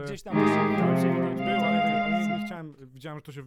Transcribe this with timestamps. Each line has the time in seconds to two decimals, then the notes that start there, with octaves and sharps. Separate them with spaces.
0.32 A2 D#3 G#3 G4 G#4
0.79 C3 F3
1.38 G#3 F5